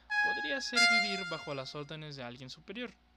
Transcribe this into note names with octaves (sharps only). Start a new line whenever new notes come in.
G#5
F5